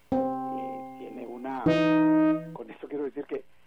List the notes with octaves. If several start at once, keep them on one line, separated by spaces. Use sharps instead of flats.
C4
E3 D#4